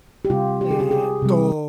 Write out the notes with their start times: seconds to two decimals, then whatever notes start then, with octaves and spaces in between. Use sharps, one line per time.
0.25 G4
0.30 C3 G3 F4
0.61 G4
0.71 G#4
0.80 G4
0.91 G#4
1.22 C3 G3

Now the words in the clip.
Ε, το